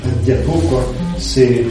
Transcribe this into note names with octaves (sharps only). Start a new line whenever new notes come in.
F#2
F#2
C#2
F2
G1
E1
F3
A1